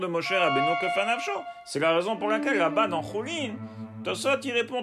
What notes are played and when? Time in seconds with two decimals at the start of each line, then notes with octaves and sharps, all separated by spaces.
0.25 F5 C#6
2.13 D4
2.86 A2